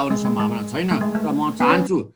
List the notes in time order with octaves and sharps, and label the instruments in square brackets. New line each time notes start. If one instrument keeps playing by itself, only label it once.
[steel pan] G#3
G#3
G#3
A3
G#3
A3
B3
C#4